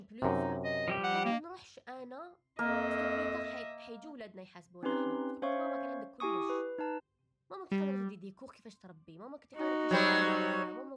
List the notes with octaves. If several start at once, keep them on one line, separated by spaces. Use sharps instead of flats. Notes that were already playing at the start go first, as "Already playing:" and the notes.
F#2 C3 D#4
D#5
F3 G3 G4
F#5
A#3
F2 A#3 D#5 E5
C4 C#4 D#4 G4 B4 C6
C#4 C5 C#5 E5 F5 C#6
E4 G4 G#5 C#6 D#6
B4
D#4 B4 A5
G3
D#4 F#4
F#3 G3 C5